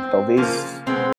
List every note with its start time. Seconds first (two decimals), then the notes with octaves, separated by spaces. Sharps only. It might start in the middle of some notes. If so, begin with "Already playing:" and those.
Already playing: C4
0.37 C#3 F3 A#3
0.86 B2 G#3 B3 C4